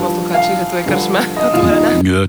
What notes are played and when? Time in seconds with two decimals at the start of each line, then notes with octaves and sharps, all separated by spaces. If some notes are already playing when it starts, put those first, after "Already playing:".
Already playing: G2 F3
0.34 F5
0.86 G2 D3 F3
1.37 D#5
1.53 F4
1.71 D#4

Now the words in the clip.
poslucháči, že tu je krčma otvorená. Nie,